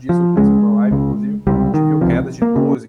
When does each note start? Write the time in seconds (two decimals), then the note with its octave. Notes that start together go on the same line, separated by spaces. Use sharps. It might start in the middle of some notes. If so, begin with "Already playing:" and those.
0.09 F3
0.37 C#2 C#3 G#3
0.91 C#2 C#3
1.47 C#2 C3 G3
1.74 D#3
2.01 C#2 C3 F3
2.42 A#3
2.56 C#3